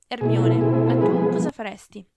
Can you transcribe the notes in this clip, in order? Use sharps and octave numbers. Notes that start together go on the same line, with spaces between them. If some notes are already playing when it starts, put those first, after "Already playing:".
B2 A3 E4 G#4
F4
B2 A3 C4 E4 G#4
G#4
F4 A4
F3 G#3 B3 G#4 B4
G#4